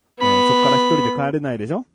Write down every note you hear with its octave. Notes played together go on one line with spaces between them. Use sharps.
B3 B5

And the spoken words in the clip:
うん、そっから一人で帰れないでしょ？